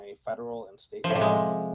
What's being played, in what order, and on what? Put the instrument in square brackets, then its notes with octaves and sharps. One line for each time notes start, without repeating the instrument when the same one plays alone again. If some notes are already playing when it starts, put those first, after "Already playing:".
[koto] F3
A2
C3
G#3